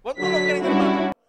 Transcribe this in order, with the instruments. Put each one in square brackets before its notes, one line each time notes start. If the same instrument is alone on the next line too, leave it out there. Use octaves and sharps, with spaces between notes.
[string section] D3 F#3 B6
G3 C#4 D4 E4 F#4